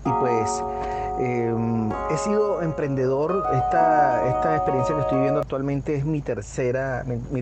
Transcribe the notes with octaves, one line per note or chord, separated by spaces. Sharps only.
F#3 A#3 C#4 G#4
G#3 C#4 C#5
D#5
F#5
D#5
F#3 A#3 D#4 F#5
F#5
D#5
C#5
D#5
C#5
D#5
C#5
D#5
C#5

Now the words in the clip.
pues em, he sido emprendedor, esta, esta experiencia que estoy viviendo actualmente es mi, tercera, mi,